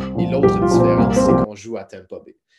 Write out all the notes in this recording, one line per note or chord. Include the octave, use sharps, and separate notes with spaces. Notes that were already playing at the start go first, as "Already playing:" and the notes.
Already playing: C2 C4
A#2 F3
C2 G4
F4
A#2 F3
C4
C2 A#3
C4
C3 F3 G4